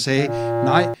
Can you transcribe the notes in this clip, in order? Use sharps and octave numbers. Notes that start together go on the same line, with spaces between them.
C#3
A#2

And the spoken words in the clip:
sagde, nej,